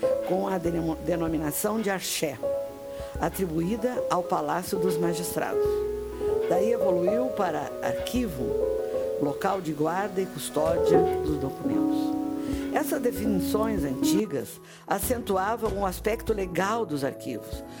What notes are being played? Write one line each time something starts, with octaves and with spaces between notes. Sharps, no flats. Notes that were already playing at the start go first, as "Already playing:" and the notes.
C5
C#5
C#5
C5
A4
G#4
G#4
A4
C5
C#5
D#5
C#5
G#4
A4
C5
C5
A4
C#5
C5
A4
G#4
F#4
C#4
D#4
C#4
C#4
D#4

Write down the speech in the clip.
com a denominação de arché, atribuída ao Palácio dos Magistrados. Daí evoluiu para arquivo, local de guarda e custódia dos documentos. Essas definições antigas acentuavam o aspecto legal dos arquivos,